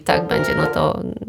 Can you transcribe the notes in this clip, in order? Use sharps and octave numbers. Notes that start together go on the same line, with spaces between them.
D3 F3
D2 A#4
D3 F3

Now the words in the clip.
tak będzie, no to,